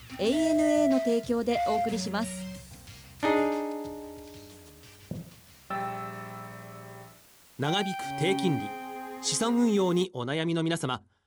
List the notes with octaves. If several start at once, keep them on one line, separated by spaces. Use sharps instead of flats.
C4
E5
F5
F#3
D4 D#4 G#4
A#1 G3 G5 E6 A6
G5
C#3 C#4
C4 G#4